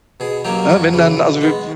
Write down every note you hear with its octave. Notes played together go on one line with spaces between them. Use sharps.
B2 G#4
F#3 A#3 C#4 G4
F2 F#4
C#3 E3
B2
G#3 B3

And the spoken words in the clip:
Ja, wenn dann, also